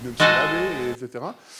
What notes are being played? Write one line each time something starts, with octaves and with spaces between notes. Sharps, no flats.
G#3 F#4 A4 C5 D#5 G#5